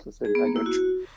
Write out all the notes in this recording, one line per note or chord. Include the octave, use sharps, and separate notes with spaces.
G#4
B3
A#3
E4
F#4